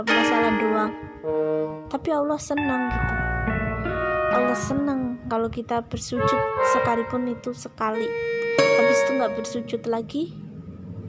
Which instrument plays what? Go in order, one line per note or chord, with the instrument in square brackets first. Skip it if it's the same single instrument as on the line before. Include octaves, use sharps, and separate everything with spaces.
[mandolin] A#3 D4 D#4 G#4
[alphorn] D#3
[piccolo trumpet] F#4 [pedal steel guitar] A5
[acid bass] A#1
[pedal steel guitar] A3 E5
[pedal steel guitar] F4 F#4 [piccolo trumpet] D#5
[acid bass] G#3
[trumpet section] A4 C#5
G3 A#4 C5
[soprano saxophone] A#4
[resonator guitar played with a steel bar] C#5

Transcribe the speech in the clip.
masalah doang. Tapi Allah senang gitu. Allah senang kalau kita bersujud sekalipun itu sekali. Habis itu nggak bersujud lagi.